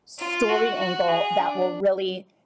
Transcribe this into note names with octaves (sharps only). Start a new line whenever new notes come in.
F4
F#4
F#4
G#4
D4